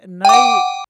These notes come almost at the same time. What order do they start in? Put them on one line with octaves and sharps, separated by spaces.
G5 D6 F#5